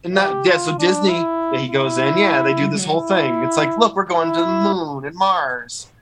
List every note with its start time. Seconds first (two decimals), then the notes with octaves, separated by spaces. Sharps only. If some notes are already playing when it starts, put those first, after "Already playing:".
0.17 G4
0.48 F4
0.79 D4
1.09 E4
1.69 E4
2.90 E4
4.12 E4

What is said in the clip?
And that, yeah, so Disney, yeah, he goes in, yeah, they do this Mhm. whole thing. It's like, look, we're going to the moon and Mars.